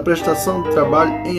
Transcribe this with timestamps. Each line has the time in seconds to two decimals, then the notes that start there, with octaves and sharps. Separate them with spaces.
0.18 D#4 G4 D5
0.47 B5
0.64 D#4 E4 A#4 G5
0.81 C#4 F4 A#4
0.99 D#4 E5 F5 A#5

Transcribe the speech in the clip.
prestação de trabalho em